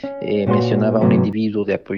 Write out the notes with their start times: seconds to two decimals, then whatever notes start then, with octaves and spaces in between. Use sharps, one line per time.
0.04 C#4
0.47 A#2 C#4 F#4 B4 C6
1.01 G#2 C3 E3 F#3 B3